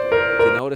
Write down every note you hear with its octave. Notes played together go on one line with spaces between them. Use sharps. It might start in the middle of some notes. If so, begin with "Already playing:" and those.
Already playing: C5 D5
A#4
A#4